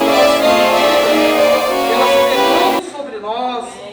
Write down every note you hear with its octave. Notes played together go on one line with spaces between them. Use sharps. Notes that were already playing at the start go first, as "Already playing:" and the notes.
Already playing: A#3 C#4 E4 G#4
D5 E5
A3 C4 F4 G#4 D#5 F5
D5 E5
A#3 D#4 G#4
C5 D5
A#3 C#4 F#4
B4 C#5
A#3 C#4 E4 G4 B4